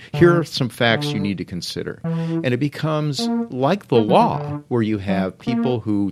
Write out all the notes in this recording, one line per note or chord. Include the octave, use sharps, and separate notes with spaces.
D3
D3
E3
A#3
A#3
F#3
E3
D3
F#3
A#3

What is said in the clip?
Here are some facts you need to consider. And it becomes like the law, where you have people who